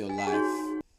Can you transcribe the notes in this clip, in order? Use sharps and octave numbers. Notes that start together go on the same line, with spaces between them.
G#5
F#5
G#4 G#5
D#4 F#4 C#5